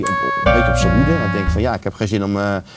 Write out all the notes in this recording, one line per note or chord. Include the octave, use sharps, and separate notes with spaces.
C#5
A#1 B3 C#5 D5 F5 G5
G2 F3 C#4
D#2